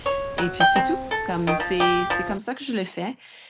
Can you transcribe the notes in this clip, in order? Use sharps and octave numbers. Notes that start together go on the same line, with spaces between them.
C#5
F#3
G5
C4
A4
D#3
F3
G4
F3